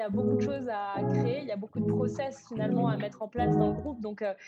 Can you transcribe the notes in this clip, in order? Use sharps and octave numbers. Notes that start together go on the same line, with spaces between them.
A2 G#3 B3
B2 F#3 C#4 E4 G#4
A2 E3 G#3
C#3 F#3 B3
E2 D#3 G#3 D#4 F#4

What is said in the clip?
y a beaucoup de choses à créer. Il y a beaucoup de process finalement à mettre en place dans le groupe. Donc, euh,